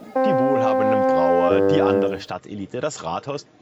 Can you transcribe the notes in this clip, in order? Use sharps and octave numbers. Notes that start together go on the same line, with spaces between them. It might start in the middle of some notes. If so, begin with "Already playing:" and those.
C4
G2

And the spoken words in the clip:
die wohlhabenden Brauer, die andere Stadtelite, das Rathaus,